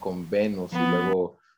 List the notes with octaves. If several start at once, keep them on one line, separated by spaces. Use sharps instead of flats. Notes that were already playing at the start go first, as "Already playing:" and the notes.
F3 B3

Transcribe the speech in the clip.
Con Venus y luego,